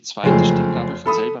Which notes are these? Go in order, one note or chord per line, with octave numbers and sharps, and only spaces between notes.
F#1 F2 G#3 A3 G#4
A4 B5 D#6